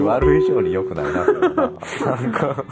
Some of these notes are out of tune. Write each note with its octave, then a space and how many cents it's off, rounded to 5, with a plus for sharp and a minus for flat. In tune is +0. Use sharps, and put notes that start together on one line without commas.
F#4 +20
F#4 +0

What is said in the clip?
割る以上に良くないな、ななんか。